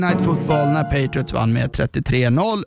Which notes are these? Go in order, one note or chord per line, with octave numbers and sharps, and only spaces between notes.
A#2 D3 F#3 A3
F5 F#6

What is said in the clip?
Night Football när Patriots vann med 33-0.